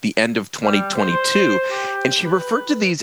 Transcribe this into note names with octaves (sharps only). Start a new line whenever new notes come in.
G3
C5
G4
B4